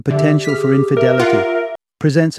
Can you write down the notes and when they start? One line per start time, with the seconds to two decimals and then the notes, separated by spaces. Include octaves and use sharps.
0.11 D3 G4 E5
0.44 G#4 F6 B6
0.97 A#4 E5
1.19 F4 F#5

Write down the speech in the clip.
potential for infidelity, presents